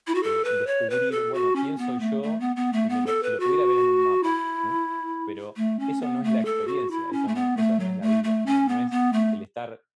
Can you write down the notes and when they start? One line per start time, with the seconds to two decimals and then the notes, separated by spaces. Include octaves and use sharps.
0.07 E4
0.15 F#4
0.23 A4
0.45 B4
0.67 C#5
0.90 B4
1.12 A4
1.34 F#4
1.56 C#4
1.78 B3
2.00 A3
2.23 A3
2.40 B3
2.56 B3
2.73 A3
2.89 B3
3.06 A4
3.23 B4
3.40 F#4
4.23 E4
5.57 A3
5.79 C#4
6.01 B3
6.24 A3
6.45 A4
6.68 F#4
6.91 E4
7.13 C#4
7.28 A3
7.35 B3
7.57 A3
7.80 F#3
8.02 A3
8.24 A3
8.46 C#4
8.69 B3
8.91 B3
9.13 A3